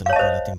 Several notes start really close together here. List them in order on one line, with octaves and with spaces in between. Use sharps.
F5 C#5 A5 D#5 C5